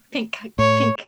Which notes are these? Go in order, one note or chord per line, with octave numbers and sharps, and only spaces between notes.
A2 C#5